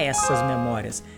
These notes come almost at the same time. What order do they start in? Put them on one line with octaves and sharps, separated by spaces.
G#5 D#6 C5 D6 F5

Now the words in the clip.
essas memórias,